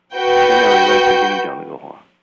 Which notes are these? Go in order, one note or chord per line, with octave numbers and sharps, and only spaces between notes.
F#4 B4 G5 G6